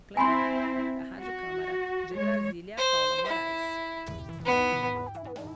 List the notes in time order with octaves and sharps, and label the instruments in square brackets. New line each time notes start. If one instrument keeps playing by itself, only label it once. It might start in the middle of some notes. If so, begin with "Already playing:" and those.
[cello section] C4 E4 [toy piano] G#5 B5 C6
[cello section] F#4
G#3 C#5
[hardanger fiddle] C5
E4
B3